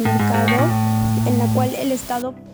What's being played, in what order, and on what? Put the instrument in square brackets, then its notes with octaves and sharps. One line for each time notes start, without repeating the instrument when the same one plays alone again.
[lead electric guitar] A2
G#2
G#2
A2
A#2
A2